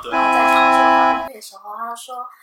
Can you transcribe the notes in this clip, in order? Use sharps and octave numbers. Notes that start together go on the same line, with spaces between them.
C4 E4 G#5